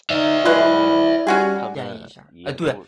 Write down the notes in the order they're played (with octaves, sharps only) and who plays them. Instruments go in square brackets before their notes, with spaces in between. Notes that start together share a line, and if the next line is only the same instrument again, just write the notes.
[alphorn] D#4 [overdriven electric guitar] D5 E5
[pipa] F#3 G#3 B4 [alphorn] E4
[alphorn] G3 [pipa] C#4 F#4 G#4